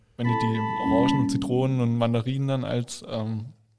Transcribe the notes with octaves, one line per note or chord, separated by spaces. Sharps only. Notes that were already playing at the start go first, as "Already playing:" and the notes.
A#2 G3 C4 E4 A4 A5 B5
A5 B5
E2 B2 G3 A#3 C#4